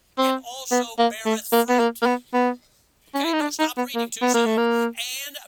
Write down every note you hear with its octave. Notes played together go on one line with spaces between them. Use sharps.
C4
B3
A#3
A3
A#3
B3
A#3
A#3
B3
B3
C#4
E4
D#4
D4
D#4
B3
A#3
B3
A#3
A3
A#3